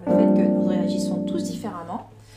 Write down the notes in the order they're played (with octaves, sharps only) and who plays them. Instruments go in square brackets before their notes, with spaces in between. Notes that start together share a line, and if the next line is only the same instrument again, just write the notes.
[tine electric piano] F3 G3 A#3 C4 D4